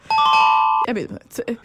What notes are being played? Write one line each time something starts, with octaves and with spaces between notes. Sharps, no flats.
A5
D6
C6
A5
B5